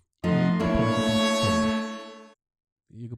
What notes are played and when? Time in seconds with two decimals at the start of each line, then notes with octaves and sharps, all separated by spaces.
0.24 F3 A3 D#4 D#5 F#5 C6
0.60 A3 A#3 D4 E4 C#5